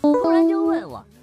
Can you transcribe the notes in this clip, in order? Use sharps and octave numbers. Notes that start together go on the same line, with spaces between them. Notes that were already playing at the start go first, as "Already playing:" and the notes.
D4
B4
E4